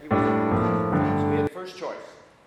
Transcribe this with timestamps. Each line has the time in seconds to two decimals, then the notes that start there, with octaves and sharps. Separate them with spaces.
0.11 A2 G3 D4
0.51 A2 F3 A#3
0.92 G2 D3 A3